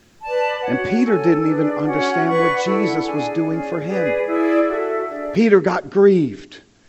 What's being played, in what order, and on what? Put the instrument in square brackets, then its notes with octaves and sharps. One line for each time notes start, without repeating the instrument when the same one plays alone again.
[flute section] B4 D5 A5
F#4 C#5 F#5
A4 C#5 G#5
D4 G#4 B4 D5
C#4 F#4 C#5 F#5
B4 D5 F#5 C#6
E4 A4 D5 F#5
D4 G#4 D5 G#5
C#4 G#4 D5
G#4 B4 D5
E4 G#4 D5
F#4 A4 E5
D4 G#4 D5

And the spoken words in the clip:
And Peter didn't even understand what Jesus was doing for him. Peter got grieved.